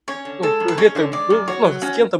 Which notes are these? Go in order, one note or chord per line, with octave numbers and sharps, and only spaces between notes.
C#4 C#5
D3
G#3 A4
F#2
B4
C#4 C#5
D3
G#3 D5
F#2
F#4 C#5
F#3
C#4 F#4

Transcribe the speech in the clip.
ну, редко был, ну, с кем-то